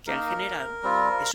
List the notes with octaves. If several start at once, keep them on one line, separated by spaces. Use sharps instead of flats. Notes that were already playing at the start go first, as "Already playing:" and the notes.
A#3 D#4 A#4
G3 C4 F4